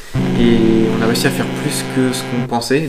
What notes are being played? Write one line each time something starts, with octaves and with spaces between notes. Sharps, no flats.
C3 F#3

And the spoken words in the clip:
Et on a réussi à faire plus que ce qu'on pensait.